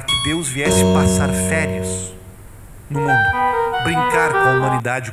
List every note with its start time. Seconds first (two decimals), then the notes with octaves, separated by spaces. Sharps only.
0.08 C#6
0.66 F#2
2.95 A#4
3.08 G5
3.33 B3
3.53 A#4
3.72 F#5
3.96 B3
4.11 A#4
4.33 G4
4.60 G#3